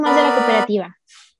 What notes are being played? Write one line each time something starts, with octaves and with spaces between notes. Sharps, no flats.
B3 A#4 B4 D5 B5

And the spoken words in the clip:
más de la cooperativa.